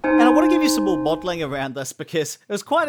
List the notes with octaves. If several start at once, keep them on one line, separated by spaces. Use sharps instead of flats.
D#4 C5 G#5